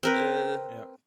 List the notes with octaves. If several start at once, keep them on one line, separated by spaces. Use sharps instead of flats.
C4 A#4 B4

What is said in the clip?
äh, ja.